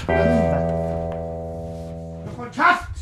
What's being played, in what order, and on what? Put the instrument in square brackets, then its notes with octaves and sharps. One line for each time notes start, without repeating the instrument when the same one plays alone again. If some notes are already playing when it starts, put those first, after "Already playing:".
[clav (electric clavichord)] E2 G4 G5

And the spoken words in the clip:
Helvete. Dere får kjeft!